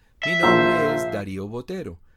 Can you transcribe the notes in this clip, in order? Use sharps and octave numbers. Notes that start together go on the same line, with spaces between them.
E5
A#1 F4 C5 A#5 E6